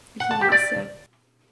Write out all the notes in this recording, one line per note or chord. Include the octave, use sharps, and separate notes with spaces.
F#5
A5
G4
D5